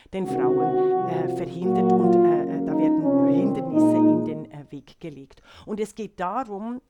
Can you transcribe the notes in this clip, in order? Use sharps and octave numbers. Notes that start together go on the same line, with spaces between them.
C#2 C3 D#3 F#4
C2 C3 F3
A#2 F#3 A#3 F#4
F4
C#2 C#3 F#3 A#3
D#4
F2 C3 D#3 C#4
C4
A#2 G#3 D#4